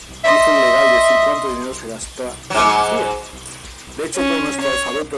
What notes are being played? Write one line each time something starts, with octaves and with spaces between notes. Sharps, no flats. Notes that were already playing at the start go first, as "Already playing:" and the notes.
D#5 E5 C6
G#2 F#3
C#4
C#5